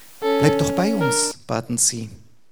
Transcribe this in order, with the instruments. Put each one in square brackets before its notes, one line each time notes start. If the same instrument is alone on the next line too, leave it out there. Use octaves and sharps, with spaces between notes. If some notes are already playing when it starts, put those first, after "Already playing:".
[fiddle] C#4 [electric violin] A4
[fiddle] D4 [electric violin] A#4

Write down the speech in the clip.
Bleib doch bei uns, baten sie.